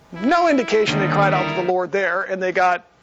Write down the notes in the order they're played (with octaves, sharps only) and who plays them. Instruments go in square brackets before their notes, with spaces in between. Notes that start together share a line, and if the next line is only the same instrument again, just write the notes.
[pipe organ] E4
[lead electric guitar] D#2 D3 [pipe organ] D#3 G3
[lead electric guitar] E4 A#4